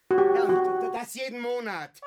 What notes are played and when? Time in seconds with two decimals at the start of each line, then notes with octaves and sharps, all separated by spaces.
0.11 F#4
0.18 G4
0.49 F#4